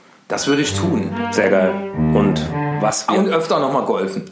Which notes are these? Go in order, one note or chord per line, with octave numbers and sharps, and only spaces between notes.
F#6
G2
A#3
G3
D#2
D3